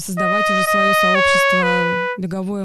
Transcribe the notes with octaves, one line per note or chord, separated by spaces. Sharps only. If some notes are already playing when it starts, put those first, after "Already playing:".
D#5
D#5
C#5
B4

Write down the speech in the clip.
создавать уже свое сообщество беговое